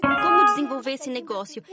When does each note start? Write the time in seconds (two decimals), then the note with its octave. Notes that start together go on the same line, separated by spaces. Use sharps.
0.04 C#4
0.11 F5
0.18 G#4